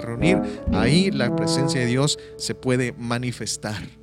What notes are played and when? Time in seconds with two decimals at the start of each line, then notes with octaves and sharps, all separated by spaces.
0.20 G#2 B3
0.67 A#3
0.72 F#2 G#3
1.24 E3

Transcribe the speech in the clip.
reunir, ahí la presencia de Dios se puede manifestar.